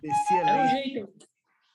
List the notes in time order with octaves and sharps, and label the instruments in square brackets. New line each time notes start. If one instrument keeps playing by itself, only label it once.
[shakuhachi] G#5
G#5
A5
G#5
G5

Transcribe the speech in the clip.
Descia Era um jeito.